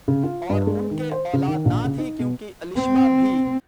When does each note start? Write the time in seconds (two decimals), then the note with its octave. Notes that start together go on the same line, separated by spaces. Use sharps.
0.08 C#3
0.24 F4
0.50 G2
0.67 G#3
0.91 D#3
1.12 C5
1.34 C#3
1.48 D#3
1.65 A#1
1.84 C#3
1.98 D#4
2.19 B2
2.76 C4